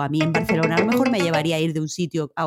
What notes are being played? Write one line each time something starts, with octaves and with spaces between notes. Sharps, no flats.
D#4
A3
A3
A3
A2 F3 A3
B3
C4
C#4
D4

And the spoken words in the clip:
A mí en Barcelona a lo mejor me llevaría a ir de un sitio a